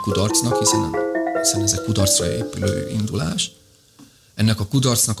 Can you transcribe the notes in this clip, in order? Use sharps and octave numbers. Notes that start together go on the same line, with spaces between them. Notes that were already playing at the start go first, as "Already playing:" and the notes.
Already playing: C6
G#4 B4
E4 A5
G#4 C5 G#5
B5
E4 A5
G#4 C5 F5
E4 E5
F5
B4 E5
E4
B4
D4 D5
A4 C5
D4
A4 C5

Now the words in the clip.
kudarcnak, hiszen, hiszen ez egy kudarcra épülő indulás. Ennek a kudarcnak